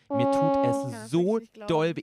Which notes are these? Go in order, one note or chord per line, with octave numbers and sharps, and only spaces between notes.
C#4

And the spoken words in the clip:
Mir tut es so doll weh.